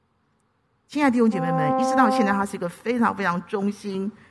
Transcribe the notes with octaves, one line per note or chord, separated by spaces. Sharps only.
C4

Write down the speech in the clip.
亲爱的弟兄姐妹们，一直到现在，他是一个非常非常忠心、